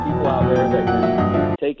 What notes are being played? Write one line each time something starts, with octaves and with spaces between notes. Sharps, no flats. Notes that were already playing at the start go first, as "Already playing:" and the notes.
Already playing: E2 A5
B2 F#3
E2 G#5
B2 F#3
A#2 G5
F#3
A#2 F#5
F#3 E5
G2 D#5
D3 F3 E5